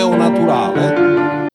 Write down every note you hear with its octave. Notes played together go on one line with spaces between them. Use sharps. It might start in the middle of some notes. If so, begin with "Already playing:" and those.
Already playing: A#3
G3
G3
G3
D3
F4
D4